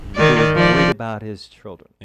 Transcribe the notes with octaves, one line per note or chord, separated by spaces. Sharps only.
D#3 D5
F3 D5